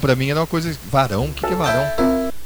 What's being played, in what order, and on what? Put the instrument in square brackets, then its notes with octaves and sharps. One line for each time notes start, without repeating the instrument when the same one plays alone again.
[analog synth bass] C#2
[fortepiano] A4
[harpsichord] E4 G5 A5
[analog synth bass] G#1 [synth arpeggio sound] C4 F4 A#4 [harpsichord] E4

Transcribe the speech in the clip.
para mim era uma coisa, varão, o que, é varão?